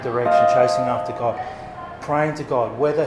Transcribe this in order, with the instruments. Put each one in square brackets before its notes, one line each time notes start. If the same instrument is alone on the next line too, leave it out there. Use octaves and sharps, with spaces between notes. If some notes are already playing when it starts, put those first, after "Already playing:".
[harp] C5 D#5 F5 A5